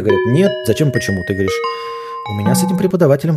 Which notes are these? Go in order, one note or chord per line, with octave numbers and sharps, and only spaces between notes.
F#4
D#5
A#6
A#4
C6
G#5
F#3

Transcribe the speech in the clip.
говорят, нет, зачем, почему? Ты говоришь, у меня с этим преподавателем